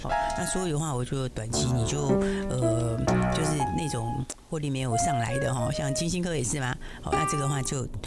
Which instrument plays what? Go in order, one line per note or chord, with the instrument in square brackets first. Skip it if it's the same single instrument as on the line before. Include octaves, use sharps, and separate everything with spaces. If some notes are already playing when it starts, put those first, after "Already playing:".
[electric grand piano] E5 F5 G#5 A#5
[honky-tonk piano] D2
G3
E4
B1
G#5
[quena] F5
C#5
D#5
D#5
[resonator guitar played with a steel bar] G4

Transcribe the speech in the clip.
好，那所以的话，我就短期你就呃。就是那种获利没有上来的哈，像金星科也是嘛。好，那这个话就